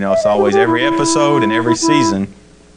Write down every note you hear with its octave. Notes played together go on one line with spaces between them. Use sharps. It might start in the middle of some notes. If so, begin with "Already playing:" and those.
E5
D#5
G4
F#4
G4
E4
E4
E4
E4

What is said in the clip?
know, it's always every episode and every season.